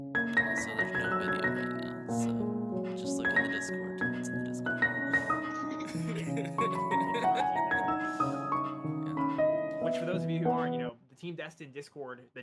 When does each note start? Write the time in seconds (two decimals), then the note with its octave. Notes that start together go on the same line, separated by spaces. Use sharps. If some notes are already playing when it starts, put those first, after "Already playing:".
Already playing: C#3
0.15 A#3 G#6
0.37 A#6
0.46 E4
0.58 B6
0.79 F#3 A#6
0.95 G#6
1.04 F#6
1.11 F#3 E6
1.28 G#6
1.44 B2 A#6
1.75 E4
2.09 A#2
2.40 G#3
2.72 F#3
3.04 C#4
3.25 G#6
3.36 C#4 A#6
3.68 F#3
4.01 B2 G#6
4.33 B2
4.66 E4 F#6
4.82 A#6
4.99 C#4
5.14 A#6
5.30 D#4 D#6
5.63 D#4
5.94 E3
6.27 C#3
6.58 F#3 C#6
6.75 B5
6.91 C#4 A#5
7.07 A#5
7.23 E4 F#5
7.40 G#5
7.55 E4 A#5
7.71 G#6
7.88 D#4 E6
8.20 C#3 D#6
8.52 D#4 C#6
8.84 D#3
9.16 C#4 B5
9.38 D#5
9.49 E4
9.81 B3 E5
10.13 E3
10.45 B3 F#5